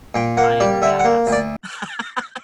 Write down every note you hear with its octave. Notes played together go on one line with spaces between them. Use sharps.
A#2 G5
A#3 F#5
G3 D5
D3 E5
F#5
A#3
D2
D5